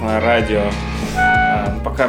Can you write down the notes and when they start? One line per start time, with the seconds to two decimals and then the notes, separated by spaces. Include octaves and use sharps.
0.21 C5
0.54 E3 A3
1.16 F#5